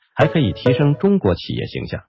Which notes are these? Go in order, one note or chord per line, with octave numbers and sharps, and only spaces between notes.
A2 A4 C#5
A2 B4 D#5